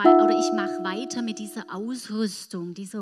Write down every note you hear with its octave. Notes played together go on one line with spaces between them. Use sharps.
D#4 F4 E5 F#5 E6